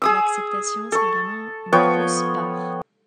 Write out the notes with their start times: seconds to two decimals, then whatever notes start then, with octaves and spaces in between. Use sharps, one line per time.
0.02 G#4 D#6 E6
0.92 A4 C#6
1.73 F3 B3 C#5 G5